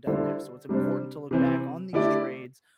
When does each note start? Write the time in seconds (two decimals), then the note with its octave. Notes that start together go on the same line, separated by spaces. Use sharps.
0.07 D3 G3 E4 A4 C5
0.69 C3 G3 D4 C5
1.31 C3 E3 C4
1.93 D3 A3 E4 G4 D5